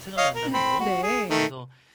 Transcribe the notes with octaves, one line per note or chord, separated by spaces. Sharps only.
C#5 D#5 F5
A#4
C4 B5
F#4
G#4
D#3 A3